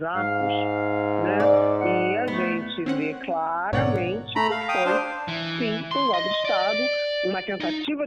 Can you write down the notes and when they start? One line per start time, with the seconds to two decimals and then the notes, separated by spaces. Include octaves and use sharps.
0.15 G#2 F5
1.40 D5
1.81 F#5
2.28 A3 B3
2.86 C4 C#4 F#5
3.73 G#2 B2 D3 A#4 C#5 D5 F#5
4.35 A3 A#5 B5
4.51 F5
4.69 F5 G5 D#6
4.86 D4 C5
5.28 E3
5.91 C6
6.14 D#5
6.45 D5
7.60 D#4